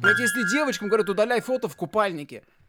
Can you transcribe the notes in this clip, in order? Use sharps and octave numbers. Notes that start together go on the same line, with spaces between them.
F6 G6 G#6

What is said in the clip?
Блядь, если девочкам говорят, удаляй фото в купальнике,